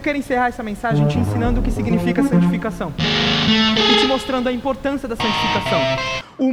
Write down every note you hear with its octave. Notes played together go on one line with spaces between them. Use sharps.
D3
F#2
G#2
D#1
G#2
F3
C#4
F3
D#2 G#3
A3
G#4 A4
G#2 D#3
C3
B1 C5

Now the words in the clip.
quero encerrar essa mensagem te ensinando o que significa santificação e te mostrando a importância da santificação. O